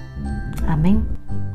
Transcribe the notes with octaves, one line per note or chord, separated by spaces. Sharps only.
C#2
D1
D1
A#1
A1
D2
E1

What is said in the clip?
Amén.